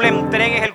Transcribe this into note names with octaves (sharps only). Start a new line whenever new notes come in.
F1 F2 D3 G3 A4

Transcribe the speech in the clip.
le entregues el